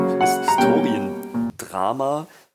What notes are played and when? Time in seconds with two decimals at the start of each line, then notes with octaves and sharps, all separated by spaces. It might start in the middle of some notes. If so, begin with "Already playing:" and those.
Already playing: C#3 F#3 A#3 C#4
0.21 F#5
0.48 A#5
0.58 B2 G3 A#3 C#4 G5
1.34 A#2